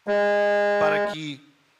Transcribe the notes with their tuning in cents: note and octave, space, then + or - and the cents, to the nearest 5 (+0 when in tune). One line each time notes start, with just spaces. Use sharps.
G#3 -25